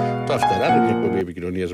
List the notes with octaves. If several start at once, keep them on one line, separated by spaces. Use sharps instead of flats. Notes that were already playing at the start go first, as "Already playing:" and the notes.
Already playing: B2 G#3 B3 F5
G#5
A#2 F3 A#3 F#5